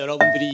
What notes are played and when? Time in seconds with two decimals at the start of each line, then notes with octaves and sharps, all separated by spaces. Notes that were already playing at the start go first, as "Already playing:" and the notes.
0.21 E5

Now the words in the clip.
여러분들이